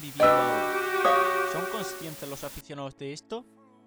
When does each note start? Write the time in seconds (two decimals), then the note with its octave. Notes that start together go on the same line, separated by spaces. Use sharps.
0.20 D4 F#4 G4 B4 D#5 G5 E6
1.05 C#5 F5 D#6